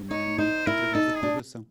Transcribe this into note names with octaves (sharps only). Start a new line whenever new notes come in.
D#4 C#5
D#4 C5
E4 A#4
D#4 A4
G#4
D4